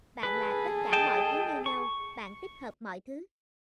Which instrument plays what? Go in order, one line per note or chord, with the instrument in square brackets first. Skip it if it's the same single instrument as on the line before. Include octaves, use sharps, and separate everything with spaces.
[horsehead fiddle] G#4 A4 [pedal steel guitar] B4
[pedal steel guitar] D#5 G5 A5
C#6